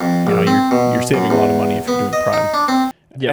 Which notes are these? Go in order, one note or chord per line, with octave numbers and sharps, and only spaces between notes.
F2
A#1
C4
B2
F#2
E2
B3
D#5
D#4
D4
C4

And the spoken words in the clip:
you know you're you're saving a lot of money if you're doing Prime. Yep.